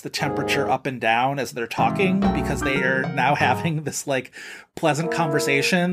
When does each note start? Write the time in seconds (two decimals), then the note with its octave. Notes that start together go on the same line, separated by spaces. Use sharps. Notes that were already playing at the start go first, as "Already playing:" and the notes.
0.19 D#2 G#2 G#4
1.78 G#2 C3 D#3 E3 G#3 F4
2.22 B1 E2 C#3 F#3 A3 F#4 G5
2.61 D3 D6 G6
2.76 D#3 F#3 G3 A#4
3.04 C#3 E3 F3 F#5
3.40 G#2 F#3 G#3
5.02 A3 A#3 E4